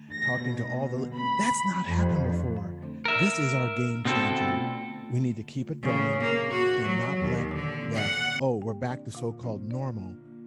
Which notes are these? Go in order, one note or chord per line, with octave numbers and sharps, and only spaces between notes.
A#6
B2
B5
F2
A#4 E5
B2 D3 C4 E4 A4
C#3
A#3
F#4
F#3
D#2
D3
F#5